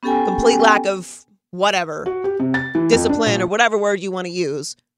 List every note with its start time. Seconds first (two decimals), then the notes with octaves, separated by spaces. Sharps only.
0.03 B3 C#4 G4 A4 G5 G#5
2.06 F#4
2.24 G4
2.40 C3
2.54 A6
2.75 E3
2.92 F2
3.09 D4
3.26 A#1